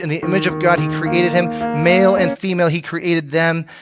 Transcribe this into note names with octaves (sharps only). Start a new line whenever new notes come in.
D#3
D#3
D#3
A#3
A#3
A#3
A#3
C#4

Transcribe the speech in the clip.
In the image of God, he created him. Male and female, he created them.